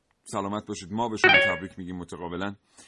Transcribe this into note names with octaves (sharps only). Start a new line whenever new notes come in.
F#4
G5
C#5